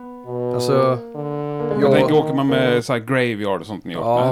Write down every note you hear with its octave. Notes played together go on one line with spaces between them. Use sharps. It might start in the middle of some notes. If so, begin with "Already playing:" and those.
Already playing: B3
B2
A#3
D3
A#3
G#3
G#3
A#3
D#3
D3 A#3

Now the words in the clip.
alltså. Jag Jag, tänker, åker man med så här graveyard och sånt ni Ja.